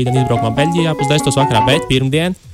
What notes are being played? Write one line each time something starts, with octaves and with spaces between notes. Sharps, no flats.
F#5
G#4 F5
C#4 F5
C#4 G#5
B4
G#4
C#4
F#4 A5
C#4 A5
B4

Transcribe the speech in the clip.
rītdien izbraukumā Beļģijā pusdesmitos vakarā, bet pirmdien